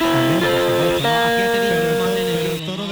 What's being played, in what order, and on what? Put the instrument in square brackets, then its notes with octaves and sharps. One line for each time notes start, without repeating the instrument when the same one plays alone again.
[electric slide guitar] B2 E4
F4 A4 C5
A#4 F5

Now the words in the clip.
también. Por supuesto, ¿no? Aquí ha tenido Pero algo el, más toro, de pero el enemigo, toro ¿no?